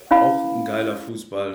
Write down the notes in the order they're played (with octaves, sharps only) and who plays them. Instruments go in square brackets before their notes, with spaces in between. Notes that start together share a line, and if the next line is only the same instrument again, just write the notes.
[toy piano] C#4 E4 B4 F5 B5